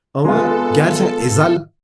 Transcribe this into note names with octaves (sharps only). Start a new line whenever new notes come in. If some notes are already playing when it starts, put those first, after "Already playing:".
G#3 B3 F4 A4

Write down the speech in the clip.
Ama gerçekten Ezel